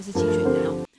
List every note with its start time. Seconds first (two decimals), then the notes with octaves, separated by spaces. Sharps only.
0.15 G2 F3 A3 A#4
0.45 D3 F3 C4 G4 C5